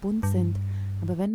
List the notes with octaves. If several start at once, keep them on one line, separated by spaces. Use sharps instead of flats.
G2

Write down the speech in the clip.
bunt sind. Aber wenn